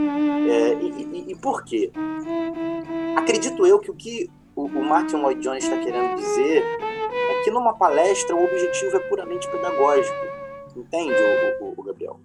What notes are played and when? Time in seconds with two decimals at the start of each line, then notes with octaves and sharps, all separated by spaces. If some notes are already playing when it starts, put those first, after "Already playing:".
Already playing: D4
1.95 D#4
2.26 E4
2.57 E4
2.87 E4
4.70 D#4
5.61 E4
5.91 F#4
6.22 G#4
6.52 A#4
6.83 A4
7.13 B4
7.89 B4
8.35 C5
9.26 C#5
11.09 C5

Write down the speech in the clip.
É, e, e, e, por quê? Acredito eu que o que o, o Martin Lloyd Jones está querendo dizer é que numa palestra o objetivo é puramente pedagógico. Entende, o, o, o Gabriel?